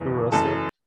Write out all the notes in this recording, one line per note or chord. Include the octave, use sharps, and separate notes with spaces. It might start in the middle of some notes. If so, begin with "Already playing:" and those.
Already playing: F#1 E2 C#3
F#1 F#2 E3 A4 A5